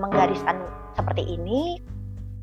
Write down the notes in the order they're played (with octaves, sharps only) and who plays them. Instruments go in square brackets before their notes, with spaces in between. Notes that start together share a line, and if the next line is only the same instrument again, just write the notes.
[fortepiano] F#2 D3 G#3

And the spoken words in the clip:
menggariskan seperti ini